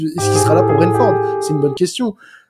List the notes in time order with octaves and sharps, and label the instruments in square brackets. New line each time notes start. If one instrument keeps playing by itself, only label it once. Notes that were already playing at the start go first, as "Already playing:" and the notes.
[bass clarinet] G#2 [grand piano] G4
[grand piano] G#4
[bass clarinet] A2
[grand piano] A4
G#4
G4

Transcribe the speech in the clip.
est-ce qu'il sera là pour Brentford? C'est une bonne question.